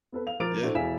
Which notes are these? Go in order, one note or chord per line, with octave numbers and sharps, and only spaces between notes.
B3 A4 B4
F5 F7
F3 A#4 D6 A6 D7 F7
D4 E4 F#4 A4 C5
E1 E4 F5 G#5 B6 E7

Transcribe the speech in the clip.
Yeah.